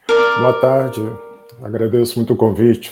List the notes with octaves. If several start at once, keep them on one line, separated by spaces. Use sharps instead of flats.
A#4 D5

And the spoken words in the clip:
Boa tarde. Agradeço muito o convite.